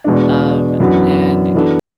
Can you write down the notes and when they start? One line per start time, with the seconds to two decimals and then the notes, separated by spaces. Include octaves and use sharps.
0.04 E2 B2 G#3 D4
0.80 F#2 E3 B3 D4 F#4
1.54 E3 B3 D4 F#4 A4